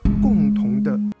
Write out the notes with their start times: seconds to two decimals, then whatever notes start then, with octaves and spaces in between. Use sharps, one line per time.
0.05 G#3